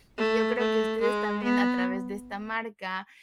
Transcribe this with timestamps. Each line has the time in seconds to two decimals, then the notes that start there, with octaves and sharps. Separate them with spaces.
0.17 A3
0.59 A3
1.01 G#3
1.44 B3